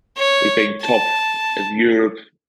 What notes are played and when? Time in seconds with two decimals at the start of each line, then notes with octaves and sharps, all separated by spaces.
0.17 C#5
0.81 A5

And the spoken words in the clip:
he's been top of Europe